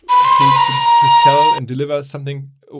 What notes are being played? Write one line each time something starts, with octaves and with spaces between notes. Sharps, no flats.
B5
C6
B5
A#5